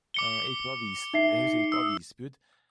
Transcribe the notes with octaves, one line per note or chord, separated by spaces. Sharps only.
D6 C#7 G7
D#4 E5 C7
D#6 E6